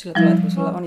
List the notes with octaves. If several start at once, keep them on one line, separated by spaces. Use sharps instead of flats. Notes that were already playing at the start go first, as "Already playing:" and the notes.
F3 G3 E4
C#4